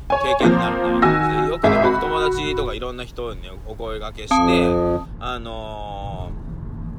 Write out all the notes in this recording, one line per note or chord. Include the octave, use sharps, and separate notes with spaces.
C#5 G#5
F3 A#3 C4
D#3 F#4 G#5 E6 A#6
G#1 G#4 E5
F#4 B5
F2 C4 A5 D#6